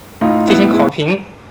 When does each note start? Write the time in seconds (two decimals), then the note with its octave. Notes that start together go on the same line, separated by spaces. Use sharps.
0.21 A2 D#4 F4
0.47 B3 E4
0.73 G#3 E4